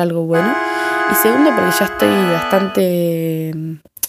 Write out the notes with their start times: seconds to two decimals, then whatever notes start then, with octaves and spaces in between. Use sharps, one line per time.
0.33 E4 F4 G#4 F#5
2.00 B3 A4 D5 E5 G#5 F#6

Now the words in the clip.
algo bueno. Y segundo, porque ya estoy bastante,